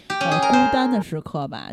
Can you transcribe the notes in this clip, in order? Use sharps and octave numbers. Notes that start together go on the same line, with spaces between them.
G4
C#4
G#4
A#4
C5